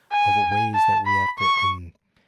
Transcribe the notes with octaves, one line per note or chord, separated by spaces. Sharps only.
G#5
A5
B5
C#6